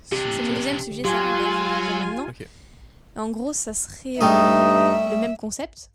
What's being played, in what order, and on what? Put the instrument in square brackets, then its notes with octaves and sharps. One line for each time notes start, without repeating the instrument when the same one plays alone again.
[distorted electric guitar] C3 D4 [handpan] G4
[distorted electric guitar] F#3 [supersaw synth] F4 G#5 [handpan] G4 [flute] C6
[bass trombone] G2 [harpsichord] G3 A3 D#5 [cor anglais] D#4 [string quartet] E5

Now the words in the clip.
Si C'est mon deuxième sujet, ça. Bah, je vais vous dire maintenant. Ok. En gros, ça serait euh, le même concept.